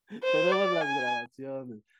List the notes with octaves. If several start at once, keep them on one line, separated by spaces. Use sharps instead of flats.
C5
D5
G#5